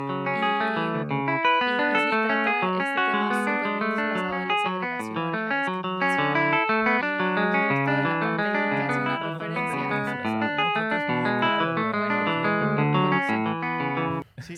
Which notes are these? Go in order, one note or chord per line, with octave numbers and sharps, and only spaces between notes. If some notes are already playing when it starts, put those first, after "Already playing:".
Already playing: C#3
F#3
C#4
G#4
A3
E3
D2
C#3
E4
B4
B3
D4
A4
A3
C#4
G#4
F#3
C#4
F#4
G#3
B3
D4
G#3
A3
D4
F#3
C#4
G#4
F#3
B3
A2
E3
A3
C#4
F#3
F#3
C#4
D3
E4
A4
A3
B3
D4
F#3
G#3
C#4
C#3
D4
E3
A3
G#3
D4
C#3
B3
E4
E3
E3
B3
C#3
G#3
B3
A2
D4
G#4
A3
D4
B2
G#3
E4
E3
A3
G#3
D4
E3
G#3
D2
D3
F#3
C#4
A2
E3
B3
C#3
E3